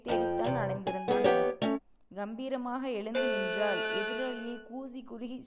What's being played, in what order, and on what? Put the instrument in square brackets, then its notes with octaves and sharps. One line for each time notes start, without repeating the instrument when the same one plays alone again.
[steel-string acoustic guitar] F2 F3 A4 G5
E2 C3
G#5
B3 E4 G#4
D#2 B3 G4 C#5
A3 C#4
[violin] A3 F#6 [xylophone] C5